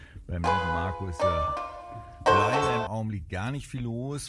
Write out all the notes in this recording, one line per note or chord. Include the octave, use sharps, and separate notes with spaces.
F4 G#4 B4
D#4 D5
F4
D#4 F#4 A4 C5
A3 F#4 A4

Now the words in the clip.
Beim lieben Marco ist ja leider im Augenblick gar nicht viel los.